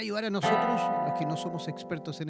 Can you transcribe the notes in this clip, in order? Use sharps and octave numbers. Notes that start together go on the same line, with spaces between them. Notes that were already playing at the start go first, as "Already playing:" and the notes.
F3 G3 A3 B3 E5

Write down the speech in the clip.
ayudar a nosotros, los que no somos expertos en